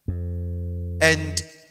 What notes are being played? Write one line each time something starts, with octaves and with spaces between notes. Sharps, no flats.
F2